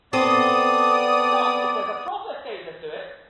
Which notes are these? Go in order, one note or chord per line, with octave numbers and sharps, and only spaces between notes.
B3 C4 A4 D5 D#6